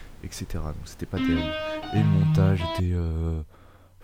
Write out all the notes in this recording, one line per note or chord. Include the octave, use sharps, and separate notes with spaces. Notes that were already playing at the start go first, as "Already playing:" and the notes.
C4
D#4
F#5
D#3
E4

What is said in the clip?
etc. Donc c'était pas terrible. Et le montage était euh,